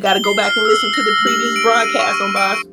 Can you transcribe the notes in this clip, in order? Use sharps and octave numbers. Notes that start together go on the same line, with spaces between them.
G7
C7
F6
E6
A#6
F#7
D7
D#7
C#6
D7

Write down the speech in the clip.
got to go back and listen to the previous broadcast on about,